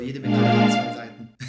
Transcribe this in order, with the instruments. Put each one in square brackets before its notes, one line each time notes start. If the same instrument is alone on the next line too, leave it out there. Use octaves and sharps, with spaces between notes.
[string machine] A#2 G#3 D4 F5